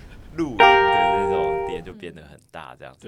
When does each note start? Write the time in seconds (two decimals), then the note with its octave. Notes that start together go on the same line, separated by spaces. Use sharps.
0.60 G4 A#4 F5 G5